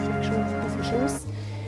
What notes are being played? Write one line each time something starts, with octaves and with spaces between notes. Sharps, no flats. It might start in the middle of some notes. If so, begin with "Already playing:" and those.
Already playing: F#2 C#3 G#3 F5
F5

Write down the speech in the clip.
bisschen geschaut bis zum Schluss.